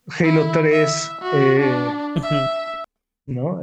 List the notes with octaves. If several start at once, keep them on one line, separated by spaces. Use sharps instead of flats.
E4
E5
F#4
D4
E5